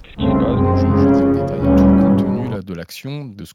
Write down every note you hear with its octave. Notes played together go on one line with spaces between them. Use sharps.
F1 C2 C#3 A3 C4
F#2 C3 G#3 C4
F1 C#3
D2 A#2 E3 G3 C#4
G#2 B2